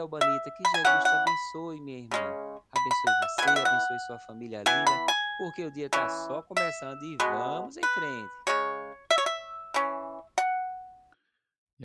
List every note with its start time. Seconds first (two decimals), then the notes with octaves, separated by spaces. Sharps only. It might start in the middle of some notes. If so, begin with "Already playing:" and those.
0.21 E5
0.65 B5
0.74 G#5
0.85 E3 C#4 F#5
1.05 F#5
1.27 B5
2.11 C#3 G#3 C#4
2.76 B5
2.91 B5
3.07 F#5
3.22 E5
3.38 E3 G#5
3.42 B3
3.48 F#5
3.56 E5
3.65 F#5
4.66 E3 B3 G#5
4.87 B5
5.08 G#5
5.93 E3 C#4
6.57 E5
7.20 B2 G#3 B3
7.83 B4
8.47 C#3 G#3 C#5
9.11 E5
9.18 C#5
9.26 E5
9.74 E3 C#4
10.38 F#5